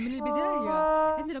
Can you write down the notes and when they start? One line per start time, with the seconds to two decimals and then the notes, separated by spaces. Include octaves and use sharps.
0.18 D4
0.66 D#4